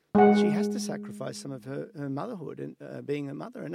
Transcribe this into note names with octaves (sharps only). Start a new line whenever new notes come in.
G#3 F#5